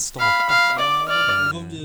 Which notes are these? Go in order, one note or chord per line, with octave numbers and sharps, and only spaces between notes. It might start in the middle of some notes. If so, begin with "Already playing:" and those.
F5 B5
F5
D5 D6
D5 F6